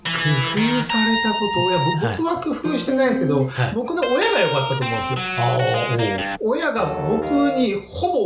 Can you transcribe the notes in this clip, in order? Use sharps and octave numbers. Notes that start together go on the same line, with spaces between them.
E3
D#3
A#5
F3
C4
C5
A#4
C4
F#3
F#4
G#3
A#3
G2
D#2 F#3 A4
D#3 F5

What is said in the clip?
工夫されたこと？いや、ぼ僕はいは工夫してないんですけど、はい僕の親が良かったと思うんですよ。ああ、おー親が僕にほ